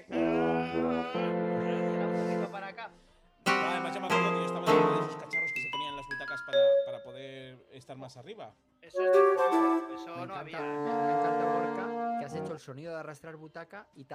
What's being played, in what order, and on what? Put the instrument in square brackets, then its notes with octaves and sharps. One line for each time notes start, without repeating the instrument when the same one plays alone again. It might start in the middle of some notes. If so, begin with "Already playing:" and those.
[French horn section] E2
E2
[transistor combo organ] F3 A3 F4 A4 B4 C5
[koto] G3 C4 F#4 G4
F3 E4 G#4 A#4 C5
D3 D#3 F3 G#3 A3 C4
[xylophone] C7
E7
B5
G#6
F6
C#5
[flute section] F#4 C#5
[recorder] G4
[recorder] C5 [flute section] F#5 A5 D6
[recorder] E4
[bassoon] D3
[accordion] A#3
F#2 D#3